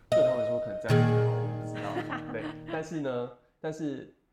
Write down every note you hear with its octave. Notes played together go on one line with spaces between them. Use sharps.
D#5
A#2 D#3 G#4